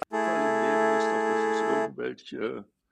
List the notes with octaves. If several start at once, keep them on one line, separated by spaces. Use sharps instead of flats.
A3 E4 G#4 A4